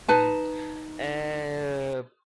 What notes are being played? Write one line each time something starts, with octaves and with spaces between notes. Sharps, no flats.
D#4 B4 A5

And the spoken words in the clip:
Entendi. É...